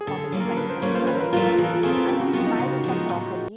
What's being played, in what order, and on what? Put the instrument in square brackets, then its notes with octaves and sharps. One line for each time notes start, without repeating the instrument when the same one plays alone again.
[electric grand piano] G#4
[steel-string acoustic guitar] D3 [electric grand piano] A4
[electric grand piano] G#4
[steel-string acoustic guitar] G3 A#3 C#4 F4
[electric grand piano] A#4
[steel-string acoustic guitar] D3 [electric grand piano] B4
[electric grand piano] C5
[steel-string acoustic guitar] G3 A#3 C#4 F4 [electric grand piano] C#5
[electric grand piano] C5
A#4
[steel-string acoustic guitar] E3 [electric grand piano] B4
[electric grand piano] A#4
B4
[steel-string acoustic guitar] A3 C4 F4 [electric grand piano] A#4
[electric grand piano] A4
[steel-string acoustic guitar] E3 [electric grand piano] G#4
[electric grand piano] A4
[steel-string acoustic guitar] A3 C4 F4 [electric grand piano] G#4
[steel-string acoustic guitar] C#3 [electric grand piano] G4
[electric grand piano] F#4
[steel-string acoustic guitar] F3 G#3 B3 [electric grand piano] F4
[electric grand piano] D#4
[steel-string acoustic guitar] C#3
F3 G#3 B3
A2